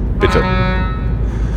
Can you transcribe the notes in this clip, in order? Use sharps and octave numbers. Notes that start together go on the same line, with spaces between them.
G#3
F#3
F#3